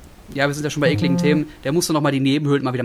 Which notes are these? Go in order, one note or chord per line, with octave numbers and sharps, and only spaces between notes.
E3
G#2
F3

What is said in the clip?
ja, wir sind ja schon bei ekligen Themen, der musste nochmal die Nebenhöhlen mal wieder